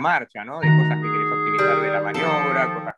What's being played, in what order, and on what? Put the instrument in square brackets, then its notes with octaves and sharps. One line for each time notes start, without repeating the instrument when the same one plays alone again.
[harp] D#3 A3 F#4 [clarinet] A#5
[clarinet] G#4
[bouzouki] G3 [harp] A#4
[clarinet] F3 [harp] A#3 G5 [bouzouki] A4
[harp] C#6 C7